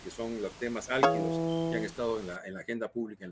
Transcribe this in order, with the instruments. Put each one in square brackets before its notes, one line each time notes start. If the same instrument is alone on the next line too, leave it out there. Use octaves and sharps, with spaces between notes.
[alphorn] E3 [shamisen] G#4 C#5 F5